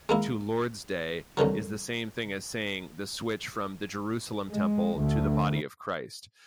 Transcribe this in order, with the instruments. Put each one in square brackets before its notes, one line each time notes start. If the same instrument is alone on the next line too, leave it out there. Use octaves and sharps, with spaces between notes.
[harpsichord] G#3 A#3 E4
C2 D3 D#3 F#3
[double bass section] G#3
D2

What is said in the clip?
to Lord's Day is the same thing as saying the switch from the Jerusalem temple to the body of Christ,